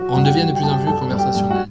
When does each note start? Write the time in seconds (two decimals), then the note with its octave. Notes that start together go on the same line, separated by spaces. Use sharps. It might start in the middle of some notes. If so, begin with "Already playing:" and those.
Already playing: F#3 F#4
0.12 G2 F#5
0.24 G4 G5
0.39 G2
0.55 G5
0.63 G2 A5
0.70 G4 G5
0.87 G2 A4 A5
1.11 G2
1.18 G4 G5
1.35 G2
1.50 F#4 F#5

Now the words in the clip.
On devient de plus en plus conversationnel.